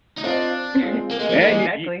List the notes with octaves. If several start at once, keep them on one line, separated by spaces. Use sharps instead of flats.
D#4
C4 D4 F4 C5 D#5
G#3 C4 F4
A#3
G#3
A#3
G#3 A#3 D#4 A#4 D5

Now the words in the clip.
yeah, and exactly.